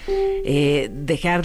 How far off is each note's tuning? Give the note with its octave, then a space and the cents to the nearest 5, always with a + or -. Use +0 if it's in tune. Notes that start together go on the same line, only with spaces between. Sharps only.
G4 -15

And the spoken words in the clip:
eh, dejar